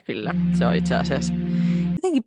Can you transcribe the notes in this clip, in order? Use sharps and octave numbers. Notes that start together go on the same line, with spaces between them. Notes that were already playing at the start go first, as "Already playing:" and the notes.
D#2 F3